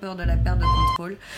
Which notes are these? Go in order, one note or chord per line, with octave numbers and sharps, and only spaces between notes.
A#1 G#2 B2
C6